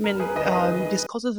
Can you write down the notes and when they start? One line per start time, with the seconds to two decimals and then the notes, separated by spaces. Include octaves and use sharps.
0.04 G2 A#4
0.20 G#4 B4
0.35 D#3 B4 D#5
0.52 B4 D#5
0.68 D#3